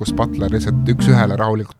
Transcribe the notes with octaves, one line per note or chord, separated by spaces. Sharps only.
D2 A#3 D4
D2
C3
C3 G3 A#3